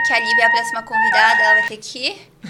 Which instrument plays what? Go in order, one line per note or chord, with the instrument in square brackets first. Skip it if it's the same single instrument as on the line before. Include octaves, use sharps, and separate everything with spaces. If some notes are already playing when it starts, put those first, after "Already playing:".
Already playing: [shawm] A#5
A5
A#5
F#5
A5
A#5
A#5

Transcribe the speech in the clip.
Que a Lívia é a próxima convidada, ela vai ter que.